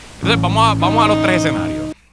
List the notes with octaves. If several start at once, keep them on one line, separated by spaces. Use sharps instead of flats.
A1
D#4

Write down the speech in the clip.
Entonces vamos a, vamos a los tres escenarios